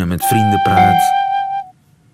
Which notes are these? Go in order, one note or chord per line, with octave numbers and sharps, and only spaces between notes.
G5
F#5